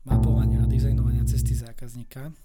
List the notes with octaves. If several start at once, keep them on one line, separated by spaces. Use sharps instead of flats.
B1 A2